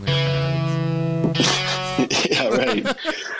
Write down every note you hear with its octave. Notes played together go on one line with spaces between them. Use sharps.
C#3 E3
E3
F#3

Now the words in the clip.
their ads. yeah, right.